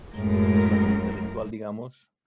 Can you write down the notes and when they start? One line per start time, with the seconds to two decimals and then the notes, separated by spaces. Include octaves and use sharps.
0.13 F#2 A2 G#3 A#4